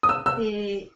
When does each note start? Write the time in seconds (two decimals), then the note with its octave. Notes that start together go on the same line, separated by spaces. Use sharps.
0.03 D#6
0.09 E6
0.26 E6